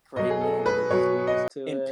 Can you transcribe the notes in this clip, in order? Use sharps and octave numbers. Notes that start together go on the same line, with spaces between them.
B2 F#3 D#5
G#4
A4
B4
B2 F#3 C#5
D#5